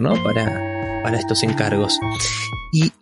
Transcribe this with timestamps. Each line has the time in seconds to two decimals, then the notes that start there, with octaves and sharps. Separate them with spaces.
0.11 F3 A#3 C5 C6
0.46 G2 E4 C#5 G5 A#5
1.45 C#3 D4
2.02 A2 C#6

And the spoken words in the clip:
¿no? Para, para estos encargos. Y